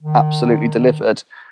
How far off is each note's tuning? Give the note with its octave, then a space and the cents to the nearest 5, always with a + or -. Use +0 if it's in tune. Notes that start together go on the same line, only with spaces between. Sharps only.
D#3 -30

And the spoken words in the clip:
absolutely delivered.